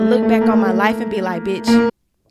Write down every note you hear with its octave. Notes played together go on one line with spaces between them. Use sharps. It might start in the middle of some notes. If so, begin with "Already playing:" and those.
Already playing: A3
A3
A#3
A3
A#3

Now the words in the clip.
look back on my life and be like, bitch,